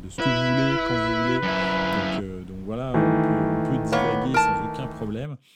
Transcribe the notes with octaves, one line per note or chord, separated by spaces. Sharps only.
E4 B4
F#2 E4
D#3 E3 A3
A#3 B3 C#5
A#4 A5